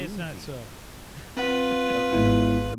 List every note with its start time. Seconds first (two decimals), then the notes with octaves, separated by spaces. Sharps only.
1.37 C4 F4 B4 F#5
2.13 G#1 G#3 B3 E4